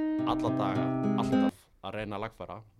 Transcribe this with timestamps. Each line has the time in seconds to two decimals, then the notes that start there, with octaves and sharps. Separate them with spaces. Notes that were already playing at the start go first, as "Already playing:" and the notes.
Already playing: D#4
0.18 C3
0.47 C3
0.75 C3
1.03 G#3
1.32 G#3 C4